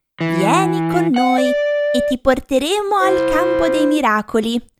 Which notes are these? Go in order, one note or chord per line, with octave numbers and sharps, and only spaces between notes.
E3
F#5
D5
E4 C5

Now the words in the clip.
Vieni con noi e ti porteremo al campo dei miracoli.